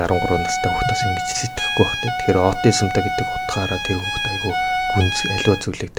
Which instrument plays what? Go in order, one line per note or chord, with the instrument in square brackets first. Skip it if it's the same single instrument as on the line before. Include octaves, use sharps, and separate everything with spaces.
[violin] F#5
G#5
F#5
F#5
G#5
G#5
F#5
G#5